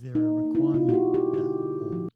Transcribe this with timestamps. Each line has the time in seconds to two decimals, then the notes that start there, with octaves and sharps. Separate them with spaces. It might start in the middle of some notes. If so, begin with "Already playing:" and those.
0.15 A#3 D#4
0.45 A#3
0.55 E4
0.74 B2 F4
0.89 F#4
0.94 G4
1.04 B2
1.14 G4
1.33 D3 G4
1.63 D3
1.92 F3